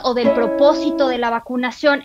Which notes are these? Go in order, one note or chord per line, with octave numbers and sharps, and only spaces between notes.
C#4 E4 C#5 D#5 E5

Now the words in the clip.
o del propósito de la vacunación.